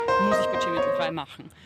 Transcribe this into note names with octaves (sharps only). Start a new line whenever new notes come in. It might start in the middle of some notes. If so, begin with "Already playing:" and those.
Already playing: A#4
C5
D#5
C5
C#5